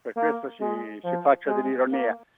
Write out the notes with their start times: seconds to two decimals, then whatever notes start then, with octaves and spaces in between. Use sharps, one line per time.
0.17 A#3
0.60 G#3
1.04 F3
1.47 G#3
1.91 A#3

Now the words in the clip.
per questo ci, ci faccio dell'ironia.